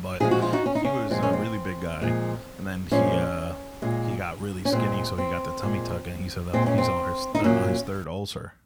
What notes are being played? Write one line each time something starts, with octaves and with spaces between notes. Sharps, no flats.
A#2 F3 G#3 G#4
F#4
F4
D#4 F#4
C#4
D#4
C#4
A#2 F3 G#3 C4
C#4
C4
A#2 F3 G#3
A#2 F3 G#3 C#4
A#2 G#3
C#4
A#2 G#3 C4
C4
A#2 G#3
A#2 G#3 C4
C#4
C4
D#4
A#2 F#3 A#3 C#4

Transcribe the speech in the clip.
But he was a really big guy, and then he uh, he got really skinny, so he got the tummy tuck, and he said that he's on his uh, on his third ulcer.